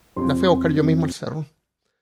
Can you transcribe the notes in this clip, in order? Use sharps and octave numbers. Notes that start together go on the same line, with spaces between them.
F2 C6
F2
F2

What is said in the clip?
La fui a buscar yo mismo al cerro.